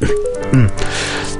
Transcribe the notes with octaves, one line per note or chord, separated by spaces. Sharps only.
G#4
B4